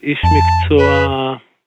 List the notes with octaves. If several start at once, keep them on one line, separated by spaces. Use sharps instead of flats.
F2 A5
B4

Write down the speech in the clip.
איש מקצוע,